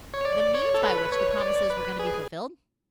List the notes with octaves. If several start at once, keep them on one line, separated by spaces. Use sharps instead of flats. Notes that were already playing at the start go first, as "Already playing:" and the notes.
C#5
D5
C#5
A4
B4
C#5
C#5
D5
B4
G#4